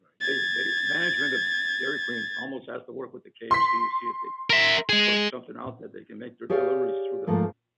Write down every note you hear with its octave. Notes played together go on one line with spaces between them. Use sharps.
G#6 A6
C6 B6
A#4 E5
G#3 G#4
G4 G#4 C#5 D5 F5
G#2 F3 A3 A#3